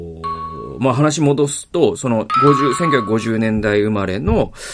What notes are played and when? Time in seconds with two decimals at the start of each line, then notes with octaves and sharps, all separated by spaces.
0.24 C#6
2.30 D#6
2.34 E6
2.47 C#6
2.59 C#6
2.71 C#6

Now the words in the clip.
まあ、話戻すと、その50、1950年代生まれの、